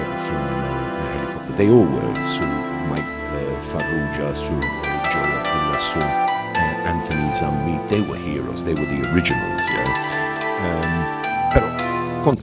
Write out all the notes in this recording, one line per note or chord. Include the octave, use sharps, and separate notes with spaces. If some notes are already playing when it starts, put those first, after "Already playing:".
Already playing: E3 G3 C4 F4 B4 E5
D3 F3 C4 E4
E5
E5
D2 D3 A3 E4 E5
A5
F3 B3 D4 G4 B5
G5
E5
E5
D5
E5
G5
A2 F3 B3 B5
A5
G5
F2 C3 F3 D5
E5
F5
A5
D3 A3 E4 G4 A5
B5
A5
B5
A5
B5
A5
A5
B5
A5
E2 B2 B3 G5
E5
F4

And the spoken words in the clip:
ever flown in a, a helicopter. They all were Sur Mike uh, Farrugia, Sur uh, Joe Abdullah, Sur uh, Anthony Zammit. They were heroes. They were the originals. Yeah. Um, pero kont